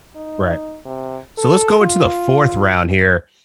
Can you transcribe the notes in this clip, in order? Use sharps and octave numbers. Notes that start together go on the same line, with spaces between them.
D#4
C3
A4
F4